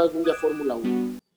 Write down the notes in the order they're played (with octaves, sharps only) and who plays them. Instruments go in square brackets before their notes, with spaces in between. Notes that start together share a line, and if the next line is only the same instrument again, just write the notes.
[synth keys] D6 D#6 F#6 G#6 D7 E7
G3 B3 D4 F#4